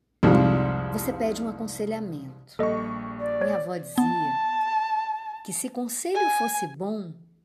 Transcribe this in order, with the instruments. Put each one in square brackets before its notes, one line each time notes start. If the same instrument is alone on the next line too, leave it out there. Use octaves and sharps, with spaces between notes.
[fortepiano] C2 F2 G#2 F3 G3
[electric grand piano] A#1 G3 C#6 [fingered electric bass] A#3 [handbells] A4 D#5
[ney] D5
[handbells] C#5
[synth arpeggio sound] B3 [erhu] A5
[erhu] G#5